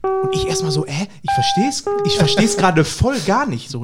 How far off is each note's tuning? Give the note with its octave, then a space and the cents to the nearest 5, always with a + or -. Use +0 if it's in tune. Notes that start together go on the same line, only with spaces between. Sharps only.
G4 -45
G5 +20
G#4 -35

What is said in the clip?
Und ich erstmal so, äh, ich verstehe es ich versteh's gerade voll gar nicht so,